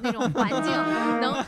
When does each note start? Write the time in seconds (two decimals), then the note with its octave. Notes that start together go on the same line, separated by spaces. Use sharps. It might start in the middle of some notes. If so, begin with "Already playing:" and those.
0.51 E3 D#4
0.95 A#3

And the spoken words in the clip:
那种环境能